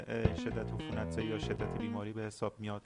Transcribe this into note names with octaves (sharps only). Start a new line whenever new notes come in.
E2
B3
A#1
D#3
E2
D#3
A#1
E1
A#3